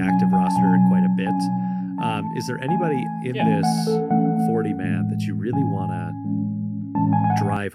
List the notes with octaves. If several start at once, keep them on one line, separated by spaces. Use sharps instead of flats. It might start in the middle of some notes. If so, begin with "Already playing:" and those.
Already playing: B2 F#3 C#4
G#5
G#5
A5
B2 F#3 C#4 G#5
B2 F#3 C#4 G#5
E3 A3 C#4 A5
E3 A3 C#4 G#5
E3 A3 C#4 G#5
F#5
A4
E3 A3 C#4 F#5
A2 E3 G#3 C#4
A2 E3 G#3 C#4 G#5
A2 E3 G#3 C#4
A2 E3 G#3 C#4 A5
G#5
G#5
F#5